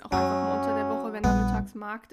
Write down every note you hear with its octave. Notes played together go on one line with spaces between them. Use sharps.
F#2 F#3 C#4
A#1 G3 B3